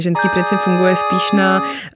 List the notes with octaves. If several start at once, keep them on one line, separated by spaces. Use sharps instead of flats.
G#4 D5 A#5 D#6 G6
C#4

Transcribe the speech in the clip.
Ženský princip funguje spíš na,